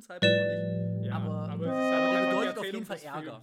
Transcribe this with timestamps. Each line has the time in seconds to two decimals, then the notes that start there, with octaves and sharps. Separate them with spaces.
0.22 A2 F3 G3 B4 D5 E7
1.67 C4 D#5